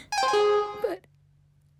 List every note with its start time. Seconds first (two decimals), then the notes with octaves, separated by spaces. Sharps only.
0.12 G#5
0.18 G5
0.23 C5
0.28 G#5
0.33 G#4